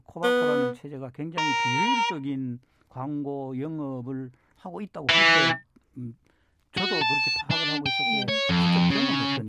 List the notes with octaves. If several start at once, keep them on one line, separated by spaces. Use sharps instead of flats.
B3
A#4
E3
F#4
A5
D4
G5
C#5
F2
C#3